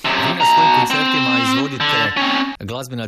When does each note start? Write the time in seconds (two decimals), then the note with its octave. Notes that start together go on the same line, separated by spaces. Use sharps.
0.05 F#2 C3
0.40 B2 A#5
0.90 C4
1.80 D3
2.17 C4 C#4